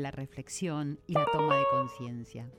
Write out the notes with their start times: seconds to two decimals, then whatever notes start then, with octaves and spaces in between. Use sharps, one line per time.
1.15 D5
1.27 A#4
1.39 A#4
1.51 C#5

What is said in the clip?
la reflexión y la toma de conciencia.